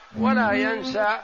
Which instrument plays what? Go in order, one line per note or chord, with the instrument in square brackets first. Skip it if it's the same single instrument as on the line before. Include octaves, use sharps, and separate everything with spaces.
[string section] A2
C4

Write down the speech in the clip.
ولا ينسى